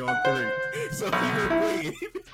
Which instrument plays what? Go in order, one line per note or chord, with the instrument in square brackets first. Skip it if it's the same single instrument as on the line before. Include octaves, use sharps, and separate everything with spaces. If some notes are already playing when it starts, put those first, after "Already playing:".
[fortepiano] F#5
C5
B1
E4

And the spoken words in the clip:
on three. So he been waiting.